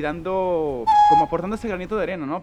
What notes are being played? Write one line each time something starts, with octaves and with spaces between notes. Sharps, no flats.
A5
G#5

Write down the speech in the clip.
dando, como aportando ese granito de arena, ¿no?